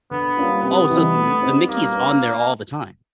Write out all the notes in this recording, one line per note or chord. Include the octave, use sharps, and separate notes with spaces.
D3 B3
G3 A#3 C#4 F4
C3 B3
E3 G3 C4 D#4
A3
C4 D#4 G4 C5
G3 A#3
B3 D4